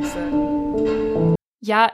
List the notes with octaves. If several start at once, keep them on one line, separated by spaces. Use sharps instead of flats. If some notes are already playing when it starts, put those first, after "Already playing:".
Already playing: D4
D4
A3
E3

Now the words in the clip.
ich sagen. Ja,